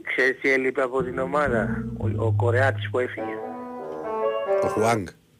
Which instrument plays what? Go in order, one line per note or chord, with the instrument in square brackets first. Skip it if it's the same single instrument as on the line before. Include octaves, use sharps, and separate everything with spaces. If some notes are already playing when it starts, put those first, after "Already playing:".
[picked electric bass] F3
B1 A3 A#3
G#2
[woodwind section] A2
B3
D#2
A3
C#5
G3
C5
A#4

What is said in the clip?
Ξέρεις τι έλειπε από την ομάδα; Ο, ο Κορεάτης που έφυγε. Ο Χουάνγκ.